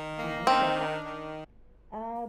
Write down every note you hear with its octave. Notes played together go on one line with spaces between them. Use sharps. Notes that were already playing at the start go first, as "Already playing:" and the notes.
Already playing: D#3
A#3
D#3 C4
D4
D#3